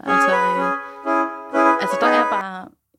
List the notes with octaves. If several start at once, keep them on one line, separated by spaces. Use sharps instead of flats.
C#4 G#4 C#5
B4
C#4 G#4
C#4 E4 G#4
C#4 E4 G#4 B4
B4
B4
C#5
B3 D#4 G#4 B4